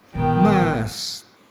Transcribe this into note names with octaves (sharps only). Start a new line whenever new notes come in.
A1 A#2 D#3 B3 G5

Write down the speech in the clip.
Mas